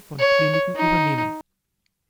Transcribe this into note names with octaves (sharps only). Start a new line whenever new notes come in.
C#5
D#4